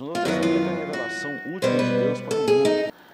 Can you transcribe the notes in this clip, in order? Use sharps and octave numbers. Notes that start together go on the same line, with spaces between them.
F4
F#2 D#3 F#3 B3 E4
F4
F#4
B2 G3 B3 C5
B4
A4
G#4
D#4